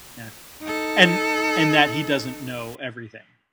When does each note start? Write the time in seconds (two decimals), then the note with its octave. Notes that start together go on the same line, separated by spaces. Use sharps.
0.62 D#4 A4